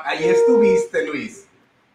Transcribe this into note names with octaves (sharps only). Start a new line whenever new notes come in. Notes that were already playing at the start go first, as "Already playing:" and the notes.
A#4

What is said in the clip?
Ahí estuviste, Luis.